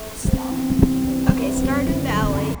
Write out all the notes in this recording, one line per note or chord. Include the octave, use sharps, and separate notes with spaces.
B3 C4
E3
C2
C4 D4
B3
F#2
D3 E4
C4